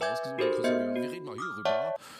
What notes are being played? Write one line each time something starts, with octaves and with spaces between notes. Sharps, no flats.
B4 E5 G#5 D6 G6 G#6
D#4 F#4 G4 A4 A#4 C5
B3 C5 D#5 E5 G6 C#7
F#4
D6 D#6 F6
C#5 D5 E5 F#5 A5 C#6